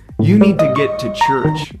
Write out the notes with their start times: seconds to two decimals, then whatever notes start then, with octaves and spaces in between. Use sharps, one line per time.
0.19 A2
0.41 G3
0.59 D#5
0.76 C#6
1.21 A#5
1.45 D#3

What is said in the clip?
You need to get to church.